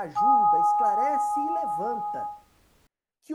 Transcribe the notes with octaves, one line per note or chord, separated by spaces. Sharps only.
G#5 D#6